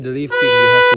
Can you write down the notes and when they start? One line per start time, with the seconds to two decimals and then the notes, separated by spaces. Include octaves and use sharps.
0.33 B4